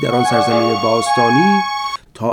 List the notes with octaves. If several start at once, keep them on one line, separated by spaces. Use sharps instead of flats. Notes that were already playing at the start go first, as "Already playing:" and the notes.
Already playing: C#6
F#5
G#5
D5 F#5
G#4 D5 F5
G#5 C#6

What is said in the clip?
در آن سرزمین باستانی تا